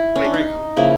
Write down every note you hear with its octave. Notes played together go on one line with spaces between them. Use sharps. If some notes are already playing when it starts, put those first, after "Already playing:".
Already playing: E4
C#4
D4
D#4
C#3 F3 A#3 E4